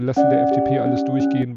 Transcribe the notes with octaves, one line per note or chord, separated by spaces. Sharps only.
C#4 D5 F#5
G4
C#4
C#4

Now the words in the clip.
lassen der FDP alles durchgehen,